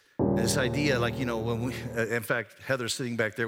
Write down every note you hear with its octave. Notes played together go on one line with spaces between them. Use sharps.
D#1 A#2 C#3 G3